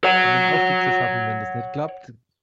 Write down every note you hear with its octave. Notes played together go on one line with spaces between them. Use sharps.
C#5 F#5